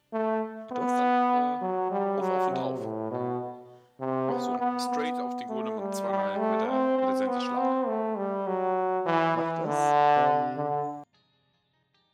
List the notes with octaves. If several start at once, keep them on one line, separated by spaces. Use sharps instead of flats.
A3
B3
F#3
G3
F#3
C3
A2
B2
C3
B3
B3
B3
A3
G3
G3
A3
C4
C4
B3
C4
A3
G3
F#3
E3
E3
D3
D3